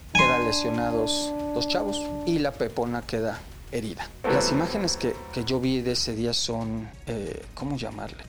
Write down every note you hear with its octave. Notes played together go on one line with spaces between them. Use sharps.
D4 G#5 C6
E3 F#3 G3 A3 B3 C4